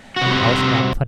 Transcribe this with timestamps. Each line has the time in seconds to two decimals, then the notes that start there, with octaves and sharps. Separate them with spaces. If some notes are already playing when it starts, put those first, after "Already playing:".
0.16 F#4
0.21 C3
0.26 G3
0.31 C4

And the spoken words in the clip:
Ausnahmen von